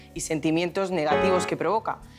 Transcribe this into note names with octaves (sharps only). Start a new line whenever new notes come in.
F#2 A3 F#4 G#4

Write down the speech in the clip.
y sentimientos negativos que provoca.